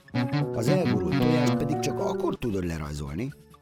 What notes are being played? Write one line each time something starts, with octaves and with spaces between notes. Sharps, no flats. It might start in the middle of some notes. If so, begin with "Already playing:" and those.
B2 C#4
D3
B2
D3 F#3
B2
F#3
C#3
B2 B3
A#2
F#4
G3